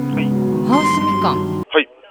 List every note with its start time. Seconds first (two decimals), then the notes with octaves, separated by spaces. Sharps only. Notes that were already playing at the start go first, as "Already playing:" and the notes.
Already playing: C#3 B3
0.11 G#2
0.32 F#3
0.52 D#3
0.72 G2 C6
0.93 G2
1.13 F#3
1.34 D#3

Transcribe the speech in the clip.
はい。ハウスみかんはい。